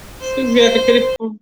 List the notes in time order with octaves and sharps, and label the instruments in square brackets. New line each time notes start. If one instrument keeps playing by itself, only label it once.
[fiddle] C5
C5